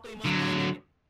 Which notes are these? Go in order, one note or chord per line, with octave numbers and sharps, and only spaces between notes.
D3 F#3